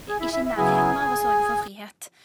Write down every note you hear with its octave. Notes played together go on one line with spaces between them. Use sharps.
G#4 G#5
E4 E5
E4 E5
E4 E5
C#3 F#3 B3 E4 G#4 G#5